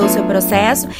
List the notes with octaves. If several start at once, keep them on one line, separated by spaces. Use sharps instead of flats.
F#3 A3 B3 C#4 D4 F4